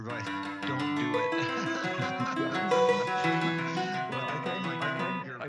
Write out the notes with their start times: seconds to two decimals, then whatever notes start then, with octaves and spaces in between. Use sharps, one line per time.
0.10 G2
0.26 G2
0.45 G2
0.62 G2
0.79 D3
0.96 A3
1.14 B4
1.32 E4
1.49 C4
1.66 E4
1.84 F#3
2.02 C4
2.20 C4
2.36 E4
2.54 F#3
2.71 B4
2.89 B4
3.07 F#3
3.24 E3
3.41 E3
3.58 C3
3.77 F#4
3.94 C3
4.12 B3
4.28 C3
4.46 B3
4.64 E3
4.82 C3
4.99 B3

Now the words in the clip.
advice? Don't do it. yeah. well, I, I came, like I came, I